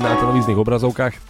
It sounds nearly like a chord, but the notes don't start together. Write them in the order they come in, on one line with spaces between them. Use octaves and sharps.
F#4 D#4 C#5 C#4